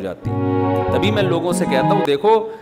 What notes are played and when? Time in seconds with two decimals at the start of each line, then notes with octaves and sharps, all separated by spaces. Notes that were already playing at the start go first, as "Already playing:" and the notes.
0.25 G#2 B2 C#4 F#4 A#4
0.88 F#2 A#2
1.03 G#2 B2
1.20 A#2 C#3
1.51 F#3 A#3 D#4 G#4 B4
1.67 F#3 A#3
1.82 D#3 F#3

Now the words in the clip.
جاتی تبھی میں لوگوں سے کہتا ہوں دیکھو